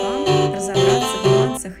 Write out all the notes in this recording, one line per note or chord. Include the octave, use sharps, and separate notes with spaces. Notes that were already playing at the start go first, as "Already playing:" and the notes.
Already playing: G3 B3
G2 D3 F#3
C2 C3 F#3 C4
B3
A3 C4
C2 C3 F#3